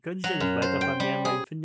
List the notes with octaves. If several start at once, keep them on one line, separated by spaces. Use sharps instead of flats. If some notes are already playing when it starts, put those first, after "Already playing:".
F#3
F#2
C5
G5
G3
G#4